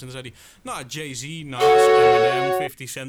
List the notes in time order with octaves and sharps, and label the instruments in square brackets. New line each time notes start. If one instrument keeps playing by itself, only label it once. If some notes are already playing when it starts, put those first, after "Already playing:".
[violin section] F#4 C#5 [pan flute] A4